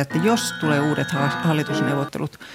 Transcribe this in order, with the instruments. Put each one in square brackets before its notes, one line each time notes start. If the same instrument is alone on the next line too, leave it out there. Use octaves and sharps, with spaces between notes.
[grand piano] A#2 F3 B3 [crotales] A#6
[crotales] G#6
F#6
F6
[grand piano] A#2 F3 B3 [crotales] F#6
[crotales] A#6
G#6
[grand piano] A#2 F3 B3 [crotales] D6
[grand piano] D#3 G#3 D#4 F#4 A#4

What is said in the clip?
että jos tulee uudet hallitusneuvottelut,